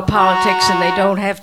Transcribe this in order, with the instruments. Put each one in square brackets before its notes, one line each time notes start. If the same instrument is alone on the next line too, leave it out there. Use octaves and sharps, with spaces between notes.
[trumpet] F#4 [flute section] A#5 C#6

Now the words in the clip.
politics and they don't have